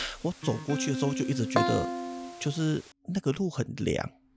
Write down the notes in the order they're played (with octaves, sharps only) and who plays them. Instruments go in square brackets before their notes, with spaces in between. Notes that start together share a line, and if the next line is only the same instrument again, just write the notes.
[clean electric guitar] D#3
C4
[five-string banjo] F4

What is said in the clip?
我走过去的时候就一直觉得，就是那个路很凉。